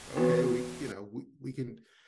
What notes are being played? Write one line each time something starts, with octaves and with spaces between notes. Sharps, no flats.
E3 B3 F#4 B4